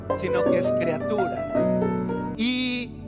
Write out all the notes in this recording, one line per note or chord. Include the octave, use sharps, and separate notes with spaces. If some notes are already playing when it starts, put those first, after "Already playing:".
C5
B4
D5
B2 G3 C#5
D#5
E5
D5
F5
E5
E5
B2 F#3 D#5
A4
A#4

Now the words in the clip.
sino que es criatura. Y